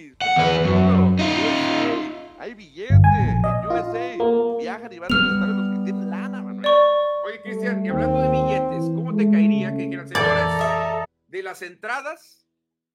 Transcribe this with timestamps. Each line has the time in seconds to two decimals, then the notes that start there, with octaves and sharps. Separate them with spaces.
0.22 F#5
0.36 E2 B4
0.65 F#2
1.19 D#4 F4
2.90 G1
3.04 G#5
3.20 A#1
3.44 D#5
3.70 F4
4.20 A#3
5.10 G3 B3 F6 F7
6.64 D5 C#6
7.46 G3 A3
7.90 D#2 C4
8.71 E3
9.10 G#3 A3
9.53 C#3
10.15 F2 A#2 E3 A4 D5 A#5
10.59 D#5 E5